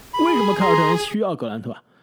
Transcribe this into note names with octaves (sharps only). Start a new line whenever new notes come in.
G#4 B5
A#5 C6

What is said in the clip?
为什么凯尔特人需要格兰特啊？